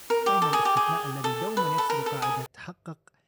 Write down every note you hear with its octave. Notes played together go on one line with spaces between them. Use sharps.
A#4
G4
A4
G#4
G4
G#4
A4
B4
A4
A#4
A4
G#4